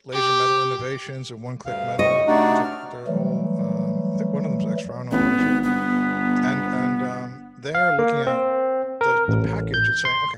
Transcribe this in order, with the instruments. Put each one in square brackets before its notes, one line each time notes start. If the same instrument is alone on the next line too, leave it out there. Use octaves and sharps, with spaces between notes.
[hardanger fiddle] G4
[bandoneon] D2 G2 F5
[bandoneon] A2 G3 [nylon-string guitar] D#5 [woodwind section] C#6
[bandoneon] C3 D#4 F#4 [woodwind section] A3 D4
[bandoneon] F6
[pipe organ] E3 F#3 G3 A3
[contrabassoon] A1 [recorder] B3
[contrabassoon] G#1
[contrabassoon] G1 [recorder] B3
[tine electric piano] F5
A#3
C4
A#4
A1
G6
C6